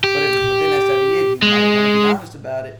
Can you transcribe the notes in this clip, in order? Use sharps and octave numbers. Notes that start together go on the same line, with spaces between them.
G4
G#3